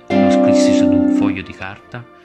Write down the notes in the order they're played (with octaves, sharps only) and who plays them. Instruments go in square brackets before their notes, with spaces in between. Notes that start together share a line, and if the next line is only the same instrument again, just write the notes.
[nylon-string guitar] G3 C4 D4 F4 D5 F5